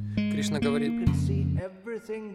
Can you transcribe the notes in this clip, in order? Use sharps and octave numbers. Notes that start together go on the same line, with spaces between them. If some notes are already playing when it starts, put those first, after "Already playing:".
Already playing: G#2
G#3
A#3
F2 C#3